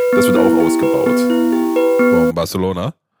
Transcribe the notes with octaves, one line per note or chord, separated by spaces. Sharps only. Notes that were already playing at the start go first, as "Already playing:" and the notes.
Already playing: B4
B3
E4
G4
B4
B3
E4
G4
B4
B3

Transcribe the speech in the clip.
Das wird auch ausgebaut, Vom Barcelona?